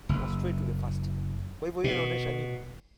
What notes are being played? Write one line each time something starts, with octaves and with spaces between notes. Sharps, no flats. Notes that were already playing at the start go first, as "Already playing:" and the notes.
F#1
B2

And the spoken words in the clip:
na straight to the first team. Kwa hivyo hiyo inaonyesha nini?